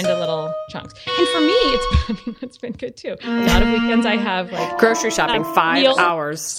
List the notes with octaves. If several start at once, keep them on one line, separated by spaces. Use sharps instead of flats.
D#5
F#4 B4 C#6
A#3
F4 D5 A5 B5
E4
C6
D#5
F3 F#4 D#5